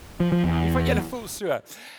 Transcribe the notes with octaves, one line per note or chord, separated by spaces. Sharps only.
F3
F3
E2